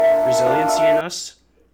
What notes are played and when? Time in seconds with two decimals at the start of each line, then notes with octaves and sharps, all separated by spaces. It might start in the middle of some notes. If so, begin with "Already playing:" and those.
Already playing: A#3 D4 F4 E5
0.46 A#3 D4 F4 F5
0.68 E5